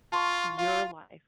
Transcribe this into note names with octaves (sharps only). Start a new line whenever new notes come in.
F4 A5 C6 C#6
F4 F5